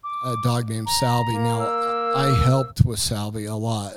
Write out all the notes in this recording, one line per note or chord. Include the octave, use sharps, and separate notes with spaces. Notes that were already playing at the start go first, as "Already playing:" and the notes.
D6
A#5
A#3
E6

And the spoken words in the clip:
a dog named Salvi. Now, I helped with Salvi a lot.